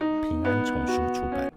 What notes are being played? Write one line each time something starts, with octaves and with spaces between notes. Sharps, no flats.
D#4
B3
F#4
C#4